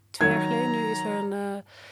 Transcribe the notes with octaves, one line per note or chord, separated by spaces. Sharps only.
D#3 F#3 A#5 G#6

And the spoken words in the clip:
twee jaar geleden nu is er een, uh,